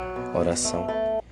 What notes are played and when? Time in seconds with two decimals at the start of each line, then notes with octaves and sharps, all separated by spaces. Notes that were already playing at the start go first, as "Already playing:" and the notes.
Already playing: F#3
0.16 B2
0.41 B2
0.65 A3
0.88 A3